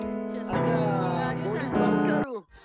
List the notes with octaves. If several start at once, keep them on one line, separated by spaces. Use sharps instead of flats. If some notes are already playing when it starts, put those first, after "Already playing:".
Already playing: G#3 B3 E4 A4
D2 C3 E3 B3
D2 D3 F3 G#3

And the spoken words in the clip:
Acá, Radio Bolívar San... Caru.